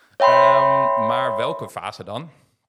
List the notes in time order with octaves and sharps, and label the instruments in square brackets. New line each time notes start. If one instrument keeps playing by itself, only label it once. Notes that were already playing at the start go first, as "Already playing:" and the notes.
[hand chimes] C#5 E5 G5 B5 C6